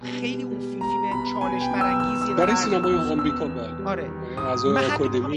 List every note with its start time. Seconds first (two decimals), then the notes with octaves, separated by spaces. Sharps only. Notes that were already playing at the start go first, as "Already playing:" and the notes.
Already playing: B2 G3 G#5
0.22 G3
0.51 G3
0.81 G3 A#5
1.11 B2 B5
1.41 B2 G#5
1.61 G5
1.71 B2
1.81 E6
2.00 D#3 E6
2.21 E6
2.30 D#3
2.42 E6
2.60 D#3 E6
2.83 E6
2.89 E2
3.18 E2 E6
3.49 E2
3.79 G3
4.07 D#3
4.37 G#2 D#6
4.67 G3
4.97 G#2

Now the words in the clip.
خیلی اون فیلم فیلم چالش برانگیزیه برای سینمای آمریکا بله. آره. من آکادمی.